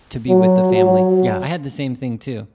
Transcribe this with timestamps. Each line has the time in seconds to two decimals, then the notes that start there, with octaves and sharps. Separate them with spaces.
0.29 F#3
0.73 F#3